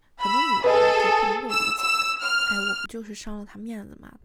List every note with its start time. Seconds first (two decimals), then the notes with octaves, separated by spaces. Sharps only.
0.20 B5 E6
0.64 G#4 A4 B4 D#5
1.50 E6
1.81 E6
2.21 F6